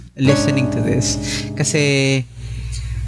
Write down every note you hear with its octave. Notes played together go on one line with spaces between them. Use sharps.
G#2 C3 C#4 D4 C#5